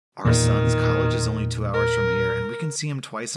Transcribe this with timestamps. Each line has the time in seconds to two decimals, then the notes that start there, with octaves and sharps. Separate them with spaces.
0.25 E2 A#2 D#3
1.73 A#4